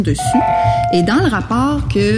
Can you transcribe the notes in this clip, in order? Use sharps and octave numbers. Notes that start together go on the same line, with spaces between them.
F#5
F5
A5
E5
F5